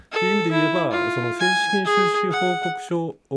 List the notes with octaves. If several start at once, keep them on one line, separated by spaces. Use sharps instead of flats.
A4
E4
F4
G#5
G#4
F#5